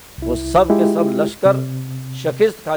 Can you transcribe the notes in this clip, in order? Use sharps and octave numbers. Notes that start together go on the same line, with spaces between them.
C2 E4
G#3 E4 F4 G4
C3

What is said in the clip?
وہ سب کے سب لشکر شکست کھا